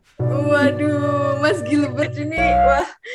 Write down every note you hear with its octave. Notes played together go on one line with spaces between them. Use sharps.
G#2 B2 D5
B1 C#5 F5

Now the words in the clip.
Waduh, Mas Gilbert ini wah